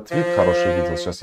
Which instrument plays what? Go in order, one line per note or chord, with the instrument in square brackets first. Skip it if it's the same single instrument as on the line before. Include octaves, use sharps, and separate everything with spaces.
[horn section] F3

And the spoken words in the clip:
твит хороший видел, сейчас